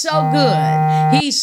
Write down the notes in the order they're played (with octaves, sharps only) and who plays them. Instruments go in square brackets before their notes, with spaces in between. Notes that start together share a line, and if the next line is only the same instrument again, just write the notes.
[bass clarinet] D#3